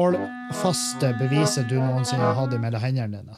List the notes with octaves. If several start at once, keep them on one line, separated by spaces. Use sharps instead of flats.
G2 B3
E3 G#3
C3
E3 G#3
C3 A#3
B3
B3
E3 G#3 C4
C#4